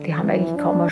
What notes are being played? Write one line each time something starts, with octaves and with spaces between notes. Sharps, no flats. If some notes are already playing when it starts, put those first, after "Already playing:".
Already playing: D3
E3
D4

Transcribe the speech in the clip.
Die haben eigentlich kaum eine